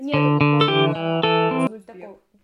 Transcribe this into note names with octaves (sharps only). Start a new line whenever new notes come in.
D3
D3
A4
E3 G4
E3
E3 A4
C4